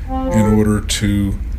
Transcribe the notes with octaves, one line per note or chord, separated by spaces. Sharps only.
C4
F3
A4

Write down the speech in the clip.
in order to,